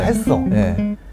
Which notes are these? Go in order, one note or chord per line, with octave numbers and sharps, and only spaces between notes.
G#3
A3
C4
F#3
G#3
G#3